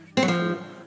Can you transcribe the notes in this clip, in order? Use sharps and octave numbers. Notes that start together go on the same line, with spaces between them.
C4
F#3
F3